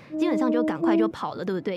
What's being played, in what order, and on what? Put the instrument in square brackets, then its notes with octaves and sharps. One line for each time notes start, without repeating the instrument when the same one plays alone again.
[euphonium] D#4
E4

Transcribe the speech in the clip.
基本上就赶快就跑了，对不对？